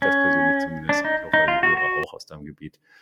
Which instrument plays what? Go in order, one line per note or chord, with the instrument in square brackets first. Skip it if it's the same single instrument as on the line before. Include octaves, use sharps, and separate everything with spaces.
[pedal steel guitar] C#4
D4
D#4
D#4
F4
F#4
F#4